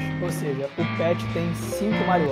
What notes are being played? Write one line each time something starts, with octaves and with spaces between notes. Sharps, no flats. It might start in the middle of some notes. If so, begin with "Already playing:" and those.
Already playing: D#3 G3 C4
A2 G3 A#3
D3 F3 A#3 D4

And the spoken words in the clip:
Ou seja, o patch tem 5 Mario